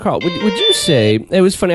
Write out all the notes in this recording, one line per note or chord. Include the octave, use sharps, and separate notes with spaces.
C5
A#4
D5
D5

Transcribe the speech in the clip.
Carl, would, would you say it was funny?